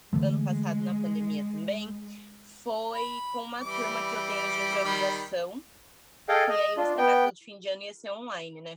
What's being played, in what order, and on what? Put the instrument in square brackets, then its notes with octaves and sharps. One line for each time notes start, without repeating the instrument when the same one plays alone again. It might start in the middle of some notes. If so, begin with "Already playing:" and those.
[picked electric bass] D3 E3 A3 [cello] G#3
[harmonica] B5
E3 G3 D6
D#3 G3 B5
[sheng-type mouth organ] G#4 A4 D#5 F5 G5
D#5
D4 F4
B3 G5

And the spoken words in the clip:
ano passado na pandemia também, foi com uma turma que eu tenho de improvisação. E aí o espetáculo de fim de ano ia ser online, né?